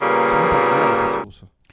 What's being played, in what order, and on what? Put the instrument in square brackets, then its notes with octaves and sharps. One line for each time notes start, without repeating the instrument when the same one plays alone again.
[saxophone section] A#2 C#3 G3 A#3 B3